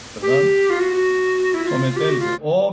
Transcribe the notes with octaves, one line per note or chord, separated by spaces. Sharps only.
G4
F4
F#4
F#4
E4
F#4
F4
G4
F#4
F4